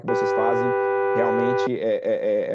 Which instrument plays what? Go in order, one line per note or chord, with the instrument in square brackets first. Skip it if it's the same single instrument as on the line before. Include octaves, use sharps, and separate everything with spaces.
[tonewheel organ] G4 B4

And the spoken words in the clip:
que vocês fazem. Realmente é, é, é,